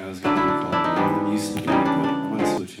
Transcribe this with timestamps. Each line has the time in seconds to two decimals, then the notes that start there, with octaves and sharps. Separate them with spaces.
0.24 D3 F#3 A3 D4 E4
0.36 D4 E4
0.48 D4
0.72 D4 E4
0.84 D#4
0.96 G#2 E3 G3 B3 D4
1.67 C#3 E3 G3 D#4
1.85 D4
2.04 D4
2.39 D3 F3 G#3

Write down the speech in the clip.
I was gonna do called uh, "Used to Be," but I'm gonna switch